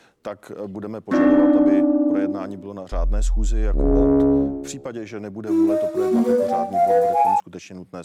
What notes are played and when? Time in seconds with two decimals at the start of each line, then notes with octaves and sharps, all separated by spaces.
1.11 C4 D4 D#4 F4 D5
2.92 E1
3.75 C#2
5.48 E4
5.68 D#5
5.95 F#4
6.12 A#3
6.25 B4
6.38 D5
6.50 G5
6.73 F5
6.88 B4
7.02 F5
7.13 G#5
7.25 A5